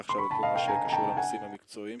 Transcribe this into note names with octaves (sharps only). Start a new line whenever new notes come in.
C6
B5 C#6
A5 B5
D#5 F5
F5 G5
G#5 A#5
A#5
G5 A5
G5
F#5 G#5